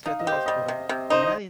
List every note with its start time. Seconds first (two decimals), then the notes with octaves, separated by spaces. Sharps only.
0.06 D#4 F5
0.19 D#5
0.27 G4
0.32 C5
0.46 G3 D#5
0.68 C3
0.89 C3
1.10 D#4 C5
1.22 D#5